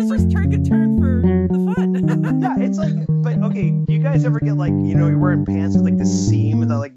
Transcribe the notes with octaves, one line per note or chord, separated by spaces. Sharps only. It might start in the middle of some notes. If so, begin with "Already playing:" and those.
Already playing: A3
F2
C#3
A3
F2
F#3
F#3
F#3
D#3
C4
G3
D#3
D#3
G3
D#3
D#3
D3
D3
G2
D3
G2
G2
F#3
G2
A2
A#3